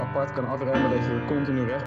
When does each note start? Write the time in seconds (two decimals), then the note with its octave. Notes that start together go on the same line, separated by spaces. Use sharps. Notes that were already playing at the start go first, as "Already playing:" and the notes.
Already playing: G2 D3
0.73 F2 F3 A#3 D4